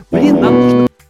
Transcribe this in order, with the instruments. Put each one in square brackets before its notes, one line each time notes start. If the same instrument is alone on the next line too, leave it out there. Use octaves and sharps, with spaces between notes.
[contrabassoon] E2
G2
E2
B2